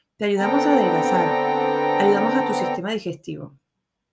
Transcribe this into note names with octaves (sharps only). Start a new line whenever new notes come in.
D3 B3 C4 A4 G5 A#5